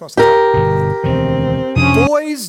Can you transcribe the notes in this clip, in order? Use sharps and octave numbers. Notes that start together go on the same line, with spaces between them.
G4 A#4
G1 B2
E1 D2 D#3 C4
F2 C3 F3 C#4 D4 D#6